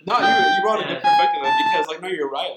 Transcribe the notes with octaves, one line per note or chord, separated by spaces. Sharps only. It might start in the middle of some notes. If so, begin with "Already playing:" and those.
G5
G#5
A5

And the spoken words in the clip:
No, you you brought a Yeah. good perspective because like no, you're right.